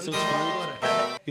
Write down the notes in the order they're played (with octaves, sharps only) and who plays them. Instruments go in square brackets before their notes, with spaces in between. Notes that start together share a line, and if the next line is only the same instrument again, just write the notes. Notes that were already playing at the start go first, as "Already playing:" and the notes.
[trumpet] G3 [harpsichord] A3 A#4 D#6 [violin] D#5 C6
[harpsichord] B2 [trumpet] A3 [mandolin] A#4 E5 G5 [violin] B5 D6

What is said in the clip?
seus frutos. e